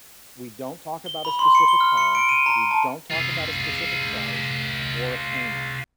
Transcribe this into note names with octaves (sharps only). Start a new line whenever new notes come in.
G7
B5
C6
C#7
G7
F6
C#7
D7
D#7
A#5
A5
F4 G#4